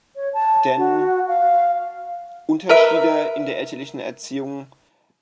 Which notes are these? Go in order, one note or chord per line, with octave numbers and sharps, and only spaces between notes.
C#5
A5
F#4
F5
A#4 B4 E5